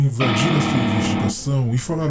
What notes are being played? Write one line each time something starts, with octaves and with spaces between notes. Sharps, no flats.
G3 A#3 D#4 E4 D#5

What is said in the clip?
invadir esta investigação e falar